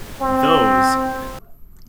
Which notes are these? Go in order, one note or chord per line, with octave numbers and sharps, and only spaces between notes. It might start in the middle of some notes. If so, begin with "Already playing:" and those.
C4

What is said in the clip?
those.